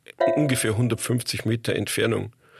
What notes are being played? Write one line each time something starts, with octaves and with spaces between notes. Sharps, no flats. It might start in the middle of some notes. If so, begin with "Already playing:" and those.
F4 C5 C#5 E5 F5